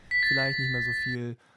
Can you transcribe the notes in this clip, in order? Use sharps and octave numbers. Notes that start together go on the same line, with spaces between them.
B6
A6